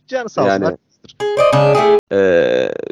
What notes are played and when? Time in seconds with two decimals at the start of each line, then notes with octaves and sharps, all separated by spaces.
1.20 G#4
1.37 C5 D5 D#5
1.53 C#3 G#3 D4
1.75 A3 E4 G4 G#4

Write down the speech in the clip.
Canı sağ olsun. Yani-. Ee,